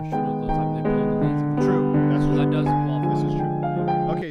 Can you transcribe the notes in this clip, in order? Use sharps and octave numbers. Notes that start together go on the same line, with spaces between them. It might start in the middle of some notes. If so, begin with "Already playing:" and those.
Already playing: D#3 G5
G#3 B3 G5
D#3 G5
G#3 B3
D3
G3 B3
D3
G3 B3
D3 G#5
F3 G#3 G#5
D3 G5
F5
F3 G#3
G5